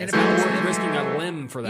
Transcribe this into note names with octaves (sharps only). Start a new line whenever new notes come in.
E3 F#3 G#3 A3 G6